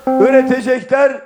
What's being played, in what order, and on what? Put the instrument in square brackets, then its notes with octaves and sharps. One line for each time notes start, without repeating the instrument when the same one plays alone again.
[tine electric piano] C4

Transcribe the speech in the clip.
üretecekler.